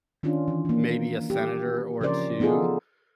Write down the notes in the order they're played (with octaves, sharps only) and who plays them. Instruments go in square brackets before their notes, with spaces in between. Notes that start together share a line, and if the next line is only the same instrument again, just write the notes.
[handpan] D#3 C#4 D4 F4
E3
E3 A#3
G4
C#3 F3 C#4 A#4 C5 D5
B3 D#4 F4 G#4 A4